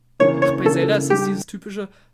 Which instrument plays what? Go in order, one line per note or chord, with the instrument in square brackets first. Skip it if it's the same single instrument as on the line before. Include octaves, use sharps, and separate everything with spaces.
[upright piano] C#3 E3 A#3 D4 [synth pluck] C#5
[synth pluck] C#5
[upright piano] C#3 E3 A#3 D4 [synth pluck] A4
[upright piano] G3 D4 A4 [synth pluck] G4